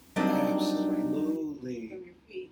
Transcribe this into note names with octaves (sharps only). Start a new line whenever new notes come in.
F#3 G3 A#3 C4 D4 D#4